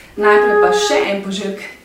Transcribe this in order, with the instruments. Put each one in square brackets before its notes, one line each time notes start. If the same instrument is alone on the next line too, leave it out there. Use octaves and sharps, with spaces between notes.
[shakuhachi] G#4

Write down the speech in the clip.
Najprej pa še en požirk